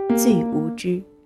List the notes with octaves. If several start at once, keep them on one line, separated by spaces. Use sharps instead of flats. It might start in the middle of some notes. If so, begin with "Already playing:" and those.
Already playing: G4
A#3
A#3
A#3